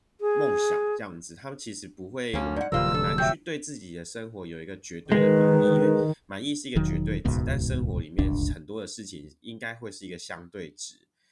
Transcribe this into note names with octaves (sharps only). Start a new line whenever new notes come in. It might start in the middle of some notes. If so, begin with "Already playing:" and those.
G#4
D2 A#3 C#4
G#2 D5 F#5
D1 C3 F3 G3 F4 A#4 E6
A4
F#3 E5 G5 G6
D#3 G#3 B4
E1 D#3 F#3
D#1 C#2 G#2 B2
D1 G1 C#2 D4